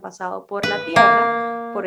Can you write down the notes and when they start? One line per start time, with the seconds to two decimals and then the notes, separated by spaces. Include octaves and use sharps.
0.63 B4
0.96 A#3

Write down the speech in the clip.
pasado por la tierra, por